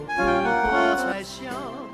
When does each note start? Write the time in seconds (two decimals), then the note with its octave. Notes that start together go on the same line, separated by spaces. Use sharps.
0.09 G#5
0.18 C#4 F4
0.27 G5
0.44 A#3 F#5
0.71 C#4 F4
0.97 C4